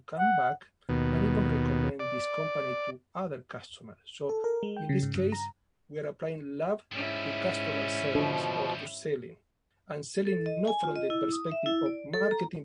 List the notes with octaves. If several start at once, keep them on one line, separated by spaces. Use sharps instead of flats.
F#5
D#2 B2
D5
A4
A#4
G#3
G5
C#3
G#2
G2
A#5
G#2 D#3 G3 C#4 E4
B2 D3 F3
A4
D#5
G#5
F4
D#5
E4
D#6
E5
E4
D5
A4
A#5